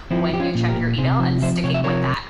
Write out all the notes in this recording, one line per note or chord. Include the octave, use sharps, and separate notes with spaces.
F3 C4 E4
F3 G4
C#4 F4
A#2
G4 A#4
A#2
C3 G#4 C5
F3 C5 E5
F3 C5 E5
C3 C#5
E5
F3 A#4 C#5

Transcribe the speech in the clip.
when you check your email and sticking with that.